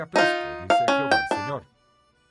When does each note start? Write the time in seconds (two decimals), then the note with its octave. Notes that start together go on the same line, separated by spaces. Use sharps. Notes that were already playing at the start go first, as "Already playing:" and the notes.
0.16 D#4 F4
0.70 F5
0.88 C#4
1.11 G5
1.31 D4